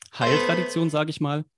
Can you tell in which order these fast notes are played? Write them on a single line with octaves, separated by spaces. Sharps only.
C5 A3 B3 B4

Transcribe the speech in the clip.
Heiltradition, sage ich mal.